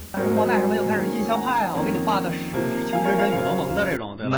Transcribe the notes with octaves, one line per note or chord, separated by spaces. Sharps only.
G#2 F#3 C4 A#4 C#5
C5 D#5
G#5 C6
D#3 A#3 C#4 G#4
F#5 A#5
F2 D#3 A#3 C#4
C3 F3 A#3
F5 G#5
A#4 C#5
C#5 F5
F#2 C#3 F#3 C4 F4